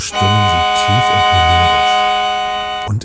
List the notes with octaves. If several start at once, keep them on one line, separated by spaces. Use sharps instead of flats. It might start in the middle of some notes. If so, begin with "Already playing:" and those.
G#3 F#5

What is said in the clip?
Stimmen sind tief und melodisch, und